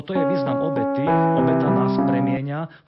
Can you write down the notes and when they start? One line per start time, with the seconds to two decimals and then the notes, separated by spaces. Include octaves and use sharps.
0.15 C#4
0.46 C#4
0.76 C#4
1.07 E3
1.38 C3
1.67 G3
1.98 C#3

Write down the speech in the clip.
to je význam obety. Obeta nás premieňa,